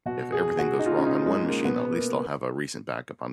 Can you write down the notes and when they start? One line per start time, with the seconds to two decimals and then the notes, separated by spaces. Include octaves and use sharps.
0.06 B2 F#4
0.32 G#4
0.59 F#4
0.79 D#4
0.86 F4
0.98 C#4
1.06 D#4
1.26 G#3
1.46 A#3
1.65 B2 B3
1.93 A#3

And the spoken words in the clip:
if everything goes wrong on one machine, at least I'll have a recent backup on